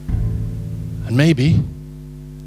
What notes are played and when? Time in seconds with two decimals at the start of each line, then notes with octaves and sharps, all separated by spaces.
0.09 A1 E2